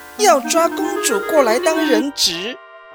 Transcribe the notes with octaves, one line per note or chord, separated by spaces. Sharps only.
B3
A#3
D#4
F4
D#4
F4
G#4
A#4
G#4
F#4
F4
F#4
D#4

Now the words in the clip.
要抓公主过来当人质。